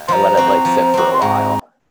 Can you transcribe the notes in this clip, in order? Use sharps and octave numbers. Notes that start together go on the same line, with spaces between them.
F3 A#5 C6
C4 F#4
F3
C4 F#4
C6
G#2 A#5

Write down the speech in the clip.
I let it like sit for a while,